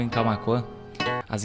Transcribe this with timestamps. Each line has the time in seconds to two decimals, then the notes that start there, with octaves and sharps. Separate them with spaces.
0.12 B2 G#3 F#4
1.00 F#4
1.06 B2